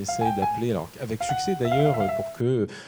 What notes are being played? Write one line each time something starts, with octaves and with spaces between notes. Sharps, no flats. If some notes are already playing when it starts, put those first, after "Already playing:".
F5
G#5
G5
G#5
F5
F#5
E5
F5
E5
F5
E5
F5
E5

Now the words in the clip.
essaye d'appeler, alors avec succès d'ailleurs, pour que